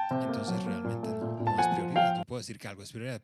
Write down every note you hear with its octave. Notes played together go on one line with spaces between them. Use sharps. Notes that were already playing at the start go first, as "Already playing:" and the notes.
Already playing: G5 A5
C3
A#3
F#3
A#3
A#2
A3
A#2
A#2
A5
F3 F#5 G#5
F3
F3 F5 G5